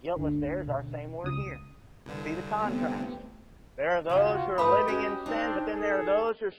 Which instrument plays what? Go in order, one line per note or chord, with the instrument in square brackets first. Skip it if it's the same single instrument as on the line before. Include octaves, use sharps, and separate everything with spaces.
[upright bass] G1 D2 [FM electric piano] D3
[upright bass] B2 C#4
[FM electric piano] C#2 D#6 [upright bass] D4
[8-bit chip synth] C2 G2 D3
[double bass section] A3 B3 C4
[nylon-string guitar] D#2 A#2 C#3 [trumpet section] F4 F#4
[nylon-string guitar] G#2 A3 B4 [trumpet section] G4 D#5 [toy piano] B5 D#6
[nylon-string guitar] C#4 F#4
[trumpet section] C4 D4 [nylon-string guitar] D#4
[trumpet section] G#4 A4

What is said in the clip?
Guiltless there is our same word here. See the contrast. There are those who are living in sin, but then there are those who are